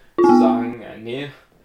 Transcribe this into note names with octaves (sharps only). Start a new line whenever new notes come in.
F4
C4
B3